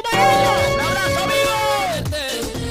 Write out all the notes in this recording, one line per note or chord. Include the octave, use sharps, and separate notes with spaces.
A#2 G3 C#5 C#6